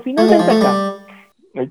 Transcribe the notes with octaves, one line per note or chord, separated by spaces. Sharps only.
A3
G#3
F3
A3
G3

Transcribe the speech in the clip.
finalmente acá, el